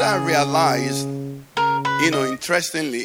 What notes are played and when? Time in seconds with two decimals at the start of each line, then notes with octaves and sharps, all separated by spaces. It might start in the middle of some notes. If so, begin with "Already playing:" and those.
Already playing: C#3 G#4
1.57 C#3 A#4
1.85 B4
2.12 D#5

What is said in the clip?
I realized, you know, interestingly,